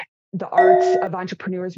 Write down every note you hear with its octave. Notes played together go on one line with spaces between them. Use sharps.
F#4 D#5 F5